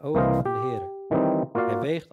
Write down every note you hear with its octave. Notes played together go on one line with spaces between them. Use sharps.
C2 E3 A#3 C5 D#5 F5
G4
D#3 E3 G3 C4 D#4
A#3 F4 F#4 D5 F5